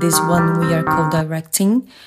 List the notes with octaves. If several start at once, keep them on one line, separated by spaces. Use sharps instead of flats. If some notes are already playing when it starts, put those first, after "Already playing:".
Already playing: G3
D#3
G3
C4
D#3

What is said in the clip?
this one we are co-directing,